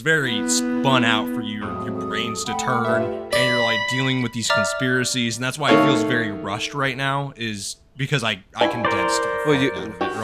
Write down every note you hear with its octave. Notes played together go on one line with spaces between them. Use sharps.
B3 E4
F2 A2 F#3 G#3 C4 D#6
A4 D#6
A3 F#5 G5 B5
G2 F4 G4 B4 E5
D5 B5
D5 E5 A#5 D6 F6 A6
D#3 A3 A4 C#5 F5
E4 G5 G#5
A#4 C5 D5
F#4 G4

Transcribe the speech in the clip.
very spun out for your your brains to turn, and you're like dealing with these conspiracies, and that's why it feels very rushed right now. Is because I I condensed the fuck you- out of it, or